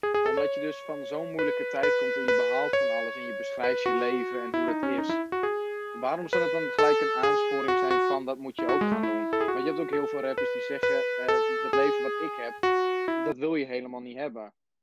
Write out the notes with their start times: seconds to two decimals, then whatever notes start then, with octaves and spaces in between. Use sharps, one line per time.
0.03 G#4
0.14 G#4
0.26 A4
0.37 C#5
1.39 B4
1.83 B4
2.28 B4
2.73 C#5
3.63 B4
3.86 F#4
4.54 E4
4.68 D#4
4.83 C#4
4.98 D#4
5.09 E4
5.32 F#4
5.43 G#4
6.33 B4
6.79 A4
7.23 G#4
7.68 F#4
7.91 F#4
8.59 E4
8.69 F#4
8.81 G#3
8.92 A3
9.03 E4
9.33 A4
9.41 G#4
9.48 F#4
9.93 A4
10.38 B4
10.83 B4
11.28 A4
11.73 G#4
12.63 F#4
13.08 E4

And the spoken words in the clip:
omdat je dus van zo'n moeilijke tijd komt en je behaalt van alles en je beschrijft je leven en hoe dat is. Waarom zou het dan gelijk een aansporing zijn van dat moet je ook gaan doen? Want je hebt ook heel veel rappers die zeggen: eh, dat leven wat ik heb, dat wil je helemaal niet hebben.